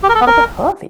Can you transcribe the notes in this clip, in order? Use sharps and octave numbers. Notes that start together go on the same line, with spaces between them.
G4
A#4
A4
B3
A#4